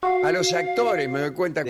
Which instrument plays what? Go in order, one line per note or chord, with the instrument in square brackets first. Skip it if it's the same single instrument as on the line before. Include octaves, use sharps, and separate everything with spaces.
[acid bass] F#4 [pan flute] F5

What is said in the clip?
a los actores me doy cuenta Sí.